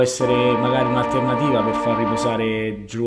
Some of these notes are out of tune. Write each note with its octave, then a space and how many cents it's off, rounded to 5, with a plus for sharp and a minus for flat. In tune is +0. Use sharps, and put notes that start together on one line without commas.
A#3 +0 D4 +0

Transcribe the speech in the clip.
essere magari un'alternativa per far riposare Drew